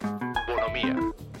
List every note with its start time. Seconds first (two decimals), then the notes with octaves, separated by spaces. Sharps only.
0.04 G#2
0.21 B2
0.36 G#5
0.58 E5
0.83 C4
0.97 E4